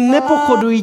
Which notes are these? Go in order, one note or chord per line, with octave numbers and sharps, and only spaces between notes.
C4
D4